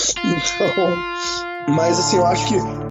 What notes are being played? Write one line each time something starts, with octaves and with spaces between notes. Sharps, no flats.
F4
A2 D3 A5